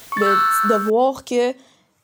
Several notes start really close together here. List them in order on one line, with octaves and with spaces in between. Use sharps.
C#6 A6 E6 G6 F#6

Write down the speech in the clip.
de, de voir que